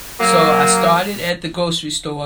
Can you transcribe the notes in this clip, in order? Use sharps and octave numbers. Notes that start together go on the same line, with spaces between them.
F#3 A#3